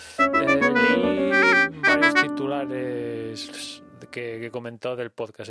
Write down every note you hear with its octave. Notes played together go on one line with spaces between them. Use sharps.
C#4 E5
E4 E5
C#4 D5
B3 C#5
A#3 B4
C#4
D4
C#4
G4
A#4
G4
G4
D4 F#4
E4
F#4